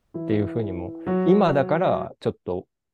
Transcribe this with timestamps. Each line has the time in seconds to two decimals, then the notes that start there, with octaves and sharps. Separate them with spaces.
0.14 E3 E4
1.07 F#3 F#4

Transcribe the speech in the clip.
ていうふうにも、今だからちょっと